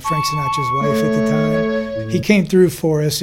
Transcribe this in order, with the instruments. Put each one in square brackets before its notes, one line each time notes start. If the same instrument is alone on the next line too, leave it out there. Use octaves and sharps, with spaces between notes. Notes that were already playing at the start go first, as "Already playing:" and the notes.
[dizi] A5 [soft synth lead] C#6
[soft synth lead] A3 [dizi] C#5
[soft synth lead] A2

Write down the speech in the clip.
Frank Sinatra's wife at the time. He came through for us.